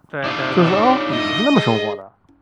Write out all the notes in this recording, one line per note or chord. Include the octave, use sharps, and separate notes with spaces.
D4 D#4 F4
C#5 F5
A3 D#5
G#4 A5